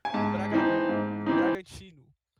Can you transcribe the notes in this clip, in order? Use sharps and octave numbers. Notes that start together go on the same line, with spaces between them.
G#5
G#2 A5
E3 C4 D#4
G#2
E3 C4 D#4